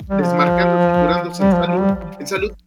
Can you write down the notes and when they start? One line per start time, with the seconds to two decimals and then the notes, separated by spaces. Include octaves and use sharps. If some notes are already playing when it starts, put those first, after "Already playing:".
0.10 G3
0.23 F3
1.40 G3
1.53 F3
1.66 F3
1.79 G3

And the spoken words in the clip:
desmarcándose curándose en salud, en salud,